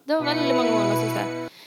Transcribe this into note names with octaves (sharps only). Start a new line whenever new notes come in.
B2 E4 B4 C#7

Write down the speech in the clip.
Det var veldig mange måneder, syns jeg.